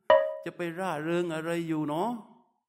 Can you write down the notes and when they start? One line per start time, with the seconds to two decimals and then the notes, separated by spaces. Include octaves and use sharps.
0.10 C#5 D#5 B5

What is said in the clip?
จะไปร่าเริงอะไรอยู่หนอ